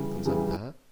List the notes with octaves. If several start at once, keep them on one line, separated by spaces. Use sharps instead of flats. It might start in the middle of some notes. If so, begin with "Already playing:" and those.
Already playing: C#3 E3 G3
C#3 E3 G3